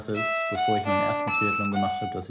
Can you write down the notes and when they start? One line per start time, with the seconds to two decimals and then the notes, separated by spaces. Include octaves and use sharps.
0.15 E5
0.57 F#5
0.86 D4
1.29 E6
1.74 F#5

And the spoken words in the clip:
selbst bevor ich meinen ersten Triathlon gemacht habe, dass